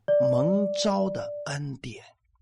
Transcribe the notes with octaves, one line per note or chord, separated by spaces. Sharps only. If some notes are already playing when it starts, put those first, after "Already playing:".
D5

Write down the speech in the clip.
蒙召的恩典